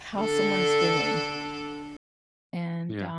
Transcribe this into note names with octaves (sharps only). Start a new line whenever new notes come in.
D3 D4 A4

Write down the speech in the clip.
how someone's doing. And yeah.